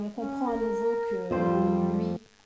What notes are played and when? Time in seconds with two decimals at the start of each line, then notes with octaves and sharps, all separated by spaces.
0.18 C#4
0.47 A#4
1.31 F2 G3 C5